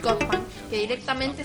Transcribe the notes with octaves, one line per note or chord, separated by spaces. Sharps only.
G#4
D4
F#4